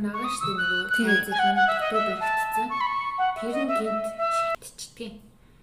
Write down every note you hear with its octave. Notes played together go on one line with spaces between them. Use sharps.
C#6
D#6
E6
F#6
F#6
G#6
G#5
F#5
F#5
E5
D#5
E5
A5
A5
C#6
B5
C#6
F#5
E5
D#5
E5
E5
E5